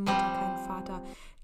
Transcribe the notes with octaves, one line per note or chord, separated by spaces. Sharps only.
F3 G3 C4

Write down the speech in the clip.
Mutter, kein Vater,